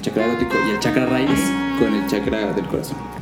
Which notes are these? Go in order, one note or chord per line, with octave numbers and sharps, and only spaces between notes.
F4
C5
D#4
C#4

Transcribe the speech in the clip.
chakra erótico y el chakra raíz con el chakra del corazón.